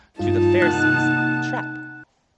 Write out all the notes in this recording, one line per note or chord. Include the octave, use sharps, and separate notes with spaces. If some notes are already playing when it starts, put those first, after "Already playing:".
G2 D#4 F4 A5
C3 A#3 F#5 F#6